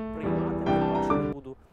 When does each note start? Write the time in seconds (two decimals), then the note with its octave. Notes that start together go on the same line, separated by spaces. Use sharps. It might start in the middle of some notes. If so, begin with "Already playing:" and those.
Already playing: A3
0.23 E2 E3 G3
0.66 C2 C3 E3 G3 D4 G5
0.81 A5
0.95 A#5
1.10 D3 G3 D4 D6